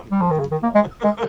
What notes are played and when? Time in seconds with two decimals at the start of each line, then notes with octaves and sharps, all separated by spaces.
0.12 G3
0.21 F3
0.31 D#3
0.40 C#3
0.52 D#3
0.63 A#3
0.75 G#3
1.04 G#3